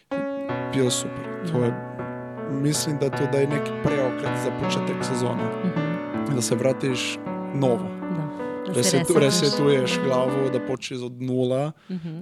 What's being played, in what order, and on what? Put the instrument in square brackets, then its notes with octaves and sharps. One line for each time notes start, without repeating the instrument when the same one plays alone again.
[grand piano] C#4
B2
C#4
A3
B2
B2
A3
B2
B2
A3
D4
B2
F#3
B2
A3
D4
A2
B3
D4
F#3
F#3
D4
B3
B3
G#3
B3
B3
D4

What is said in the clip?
bilo je super. To je, mislim da to da je neki preokret za početak sezona. Mhm. Da se vratiš novo Da. Da se resetu, resetuješ. resetuješ glavu, da počneš od nula, Mhm.